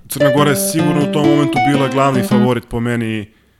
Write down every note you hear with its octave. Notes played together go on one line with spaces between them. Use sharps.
D5
G3
F3
G3
E4
F#5
C4
G3
G#3